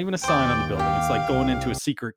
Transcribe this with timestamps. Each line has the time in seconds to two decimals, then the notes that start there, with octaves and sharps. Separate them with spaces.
0.24 D#2 C5 D5 G5
0.79 G4 F5
1.26 C2